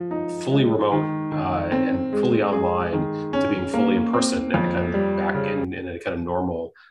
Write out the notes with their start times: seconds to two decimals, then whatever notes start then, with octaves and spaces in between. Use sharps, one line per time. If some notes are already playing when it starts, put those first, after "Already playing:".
Already playing: F3
0.11 D#4
0.51 G#3
0.92 D#3
1.32 D#3
1.72 C4
2.13 G#3
2.53 G#4
2.93 D#3
3.33 C#4
3.74 A#3
4.13 C4
4.54 F2
4.94 G3
5.35 C#3